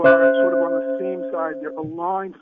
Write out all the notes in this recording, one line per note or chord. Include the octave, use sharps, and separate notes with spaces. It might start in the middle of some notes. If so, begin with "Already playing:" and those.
C#4 C5 E5 F#6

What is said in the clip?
are sort of on the same side. They're aligned